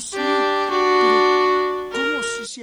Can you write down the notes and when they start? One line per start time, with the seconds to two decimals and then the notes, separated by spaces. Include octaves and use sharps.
0.13 D4 G4
0.70 D4 F#4
1.91 A#4